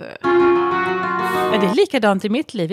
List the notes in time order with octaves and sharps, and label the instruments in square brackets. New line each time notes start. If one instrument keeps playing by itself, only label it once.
[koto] C#4 [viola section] F4
[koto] C#4
F#3
[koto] F#3 [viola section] F#4
[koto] F#3
F4
[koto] A#3 [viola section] F#4
[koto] D#4
F3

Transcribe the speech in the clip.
eh, Ja, det är likadant i mitt liv.